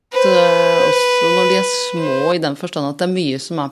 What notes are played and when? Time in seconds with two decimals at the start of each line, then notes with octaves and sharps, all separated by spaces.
0.13 B4 C5
2.00 C5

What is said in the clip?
uh, også når de er små, i den forstand at det er mye som er